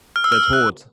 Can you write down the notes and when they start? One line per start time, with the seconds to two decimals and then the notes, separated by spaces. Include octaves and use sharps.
0.16 F6
0.24 E6
0.32 F6
0.53 F#6